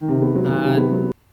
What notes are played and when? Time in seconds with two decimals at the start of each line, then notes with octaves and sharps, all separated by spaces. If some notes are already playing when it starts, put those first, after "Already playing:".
Already playing: D#3
0.08 C3
0.22 B3
0.35 F#3
0.49 D#3
0.64 C3
0.77 B3
0.92 F#3